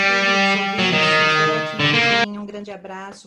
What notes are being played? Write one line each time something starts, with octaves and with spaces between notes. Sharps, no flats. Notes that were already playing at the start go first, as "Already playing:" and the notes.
Already playing: G3
F#3
D#3
D3
A#3